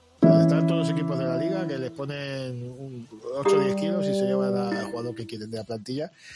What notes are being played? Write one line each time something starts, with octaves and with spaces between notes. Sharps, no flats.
E3 C#4 E4
G3 G4 A#5 D#6
E4